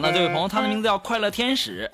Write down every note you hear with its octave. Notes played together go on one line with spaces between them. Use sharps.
F3
C4